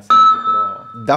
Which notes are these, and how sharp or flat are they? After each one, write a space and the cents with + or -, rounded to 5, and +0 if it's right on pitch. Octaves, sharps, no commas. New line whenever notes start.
E6 -20